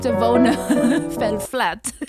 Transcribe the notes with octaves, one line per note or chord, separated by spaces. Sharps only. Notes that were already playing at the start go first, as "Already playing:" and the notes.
Already playing: F#2
C#5
F#3
D5
B3 E4 E5
B3
E3 D4 D5
E3
E1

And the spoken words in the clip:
te wonen, fell flat.